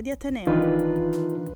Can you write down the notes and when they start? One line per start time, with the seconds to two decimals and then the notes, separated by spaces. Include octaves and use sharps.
0.47 D#3 E3 D4 D#4 F4 B4